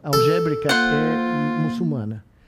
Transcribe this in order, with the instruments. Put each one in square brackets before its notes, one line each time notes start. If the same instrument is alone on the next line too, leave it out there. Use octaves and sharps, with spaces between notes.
[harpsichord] A4
[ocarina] A#3 [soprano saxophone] F4 [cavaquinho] C5 F#5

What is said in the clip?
algébrica é mu- muçulmana.